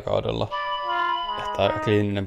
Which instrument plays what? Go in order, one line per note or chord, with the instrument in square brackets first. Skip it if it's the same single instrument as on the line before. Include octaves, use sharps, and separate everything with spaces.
[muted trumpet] D5 [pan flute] B5
[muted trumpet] F4
G#3
D#4